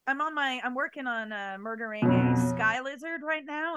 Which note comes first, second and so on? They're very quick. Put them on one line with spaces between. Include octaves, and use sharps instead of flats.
B2 F#3 F2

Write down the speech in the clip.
I'm on my. I'm working on uh, murdering a sky lizard right now.